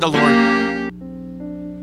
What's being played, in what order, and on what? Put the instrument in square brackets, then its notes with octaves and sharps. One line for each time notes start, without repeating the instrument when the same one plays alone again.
[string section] A#3 [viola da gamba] C#4 G4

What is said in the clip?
the Lord.